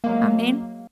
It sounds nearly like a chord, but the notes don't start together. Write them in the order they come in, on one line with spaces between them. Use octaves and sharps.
A#3 G#3 F#3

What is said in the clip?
Amén.